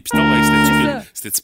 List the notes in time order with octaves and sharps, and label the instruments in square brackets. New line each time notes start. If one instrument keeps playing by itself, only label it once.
[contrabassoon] D2 [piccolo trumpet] A#4